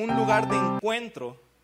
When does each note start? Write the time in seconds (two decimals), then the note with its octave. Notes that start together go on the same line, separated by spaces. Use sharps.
0.09 C3 G5
0.30 A5
0.50 G3 C4 D6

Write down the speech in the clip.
un lugar de encuentro